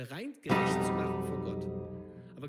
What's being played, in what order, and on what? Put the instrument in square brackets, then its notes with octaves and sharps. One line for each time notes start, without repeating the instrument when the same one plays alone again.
[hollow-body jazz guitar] B1 F2 G3 D#4